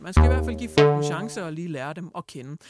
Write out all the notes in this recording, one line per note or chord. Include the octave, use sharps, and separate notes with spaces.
D#2
D3